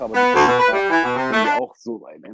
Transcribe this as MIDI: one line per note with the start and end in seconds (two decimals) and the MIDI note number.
0.14 0.34 59
0.34 0.46 38
0.47 0.58 47
0.59 0.68 71
0.72 0.86 55
0.90 0.99 52
1.03 1.16 47
1.16 1.28 48
1.32 1.40 57
1.44 1.54 62